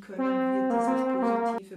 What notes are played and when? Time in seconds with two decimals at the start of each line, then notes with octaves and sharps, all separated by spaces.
0.18 C4
0.70 A#3
0.87 C4
1.05 C4
1.18 C4
1.22 A#3
1.39 A#3